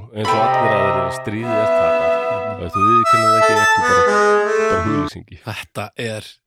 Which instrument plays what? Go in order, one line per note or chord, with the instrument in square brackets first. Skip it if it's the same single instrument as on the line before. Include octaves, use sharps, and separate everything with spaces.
[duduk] C3 [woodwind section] A4 [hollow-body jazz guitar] G5 B5
[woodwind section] D#5 E5 A#5
[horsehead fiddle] B3 E5
[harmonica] D#6
E5
A4
A5
B3
G#3
A3
D3